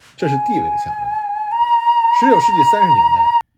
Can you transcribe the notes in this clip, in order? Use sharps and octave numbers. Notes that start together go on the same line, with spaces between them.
G#5
A#5